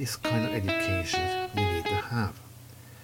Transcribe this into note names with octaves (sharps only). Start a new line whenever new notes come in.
D#4
E4
F#4
G#4
G#4